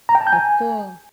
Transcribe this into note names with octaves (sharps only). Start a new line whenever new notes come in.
A#5
G5
A5
G6
G#5